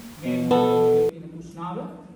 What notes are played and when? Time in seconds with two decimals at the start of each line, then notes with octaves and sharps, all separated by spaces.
0.25 B2
0.51 B3 A4